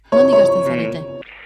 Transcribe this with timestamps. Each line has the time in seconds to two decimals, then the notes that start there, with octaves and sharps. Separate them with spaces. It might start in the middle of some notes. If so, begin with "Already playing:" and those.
0.12 C#5
0.32 C#5